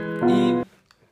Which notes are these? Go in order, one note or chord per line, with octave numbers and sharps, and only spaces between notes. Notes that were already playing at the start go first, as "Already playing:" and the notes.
Already playing: E3 G#3
B2 B3 F4